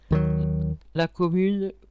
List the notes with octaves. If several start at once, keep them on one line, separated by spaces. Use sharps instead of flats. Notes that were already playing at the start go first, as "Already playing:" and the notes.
D#2 D#3 F#3